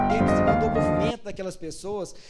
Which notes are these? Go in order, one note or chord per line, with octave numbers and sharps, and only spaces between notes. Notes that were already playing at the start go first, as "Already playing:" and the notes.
Already playing: G1 G5
F5
F2 D3 G3 C4
D#5
D#2 F5
D3 F3 D#5